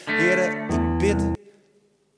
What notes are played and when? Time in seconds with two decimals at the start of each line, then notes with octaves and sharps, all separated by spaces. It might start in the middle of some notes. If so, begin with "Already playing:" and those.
0.07 D3 A3 F6 A6 A#6
0.69 E2
1.07 C2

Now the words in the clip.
Heer, ik bid,